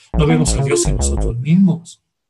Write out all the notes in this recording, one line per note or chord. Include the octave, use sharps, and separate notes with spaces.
A#1
B3
A1
C#3
F4
G1
C#2
G#1